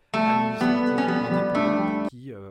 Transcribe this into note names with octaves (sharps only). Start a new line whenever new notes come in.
G3 A3
A4
G3 B3
A4
C#4
G3 B3
G3
A3 D4
G3